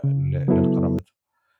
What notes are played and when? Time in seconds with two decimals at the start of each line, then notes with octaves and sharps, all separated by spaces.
0.04 C#3
0.48 F#3 B3 E4 A4